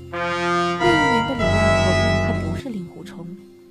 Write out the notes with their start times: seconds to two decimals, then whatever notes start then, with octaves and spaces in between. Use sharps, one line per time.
0.13 F3
0.80 G1 D#3 A#4 F5 B5
1.40 F#1 D#3 G#3 E5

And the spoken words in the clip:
那一年的李亚鹏还不是令狐冲，